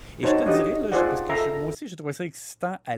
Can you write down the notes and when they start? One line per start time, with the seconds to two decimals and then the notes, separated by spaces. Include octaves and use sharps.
0.23 D#4 F#4 C5 C#5 A5
0.46 D4 D#4 G4 D#5 D#6
0.92 F4 G#4 C5 D5 F#5
1.29 A4 E5 A#5